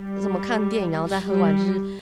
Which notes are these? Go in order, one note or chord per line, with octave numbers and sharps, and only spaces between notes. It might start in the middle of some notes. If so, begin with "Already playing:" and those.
Already playing: G3
G3